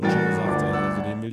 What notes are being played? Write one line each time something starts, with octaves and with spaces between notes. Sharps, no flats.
A1 G3 C#4 F#4 A#4 G5 A6
G1 D2 D5 D6
F#5 E6